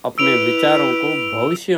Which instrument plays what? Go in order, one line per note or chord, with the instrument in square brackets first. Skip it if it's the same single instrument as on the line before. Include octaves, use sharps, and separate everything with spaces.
[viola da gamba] E4 B4 [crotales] E6 D7 F7